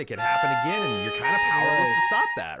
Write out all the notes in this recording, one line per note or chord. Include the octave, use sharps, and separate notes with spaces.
F5 A5
G#4 D#5
G#5 A#5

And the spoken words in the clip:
it could happen again. And you're kind of powerless right. to stop that,